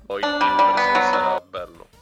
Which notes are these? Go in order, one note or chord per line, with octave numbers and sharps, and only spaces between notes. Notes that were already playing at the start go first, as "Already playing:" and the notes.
D4
G3
G3
B3
F#3
F#3